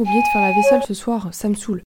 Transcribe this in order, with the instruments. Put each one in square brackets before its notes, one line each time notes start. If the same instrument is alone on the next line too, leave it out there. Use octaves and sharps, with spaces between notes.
[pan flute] G#5
[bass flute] C#5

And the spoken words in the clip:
oublié de faire la vaisselle ce soir, ça me saoule.